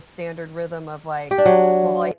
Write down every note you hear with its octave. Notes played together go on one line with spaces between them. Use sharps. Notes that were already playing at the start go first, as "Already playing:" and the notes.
G4
D4
F#3